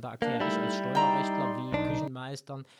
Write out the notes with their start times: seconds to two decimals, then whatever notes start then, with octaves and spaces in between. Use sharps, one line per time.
0.22 A#3 D4
0.40 G3 A3 D#4 E4
0.95 D#4 D5 G5 A#5 C6
1.72 B1 D4 D#4